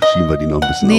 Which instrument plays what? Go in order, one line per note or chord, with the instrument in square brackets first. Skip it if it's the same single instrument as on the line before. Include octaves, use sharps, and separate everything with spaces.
[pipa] D#5
F#5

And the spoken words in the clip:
schieben wir die noch ein bisschen nee, auf?